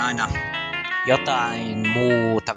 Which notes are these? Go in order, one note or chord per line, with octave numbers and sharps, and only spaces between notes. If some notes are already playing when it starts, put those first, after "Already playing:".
Already playing: E2 C#3 E3 G4
D#4
E4
F4
F4
F#4
F2 D3 F#3 F4
E4
A#4